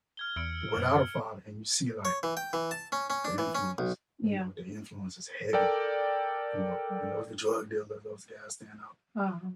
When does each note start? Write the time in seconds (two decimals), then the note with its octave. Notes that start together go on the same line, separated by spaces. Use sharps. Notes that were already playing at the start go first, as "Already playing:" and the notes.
0.17 F6 G#6 G7
0.36 E2 E6 C#7 D7
0.77 F#2
2.05 C#5
2.23 E3
2.37 G5
2.53 E3
2.71 A5
2.92 C#4
3.10 C#4
3.25 D4
3.38 E3
3.55 C#4
3.78 B1
5.53 A4 A#4 D5 G5